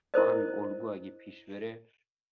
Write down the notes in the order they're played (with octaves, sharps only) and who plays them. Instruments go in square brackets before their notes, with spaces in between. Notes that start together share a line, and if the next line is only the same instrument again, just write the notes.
[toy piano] E4 A#4 C5 D#5